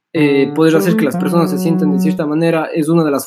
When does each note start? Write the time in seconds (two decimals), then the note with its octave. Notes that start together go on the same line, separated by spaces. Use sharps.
0.16 D3
0.74 G3
0.90 A3
1.14 F3
1.19 F#3